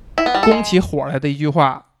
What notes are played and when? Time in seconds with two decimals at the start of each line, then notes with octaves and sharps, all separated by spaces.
0.18 E4
0.26 B3
0.35 G3
0.43 A4
0.51 G#3